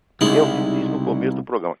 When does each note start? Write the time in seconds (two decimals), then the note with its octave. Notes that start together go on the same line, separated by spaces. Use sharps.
0.21 C2 F2 C#3 G3 G#3 D#4 E4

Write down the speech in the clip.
é o que eu disse no começo do programa.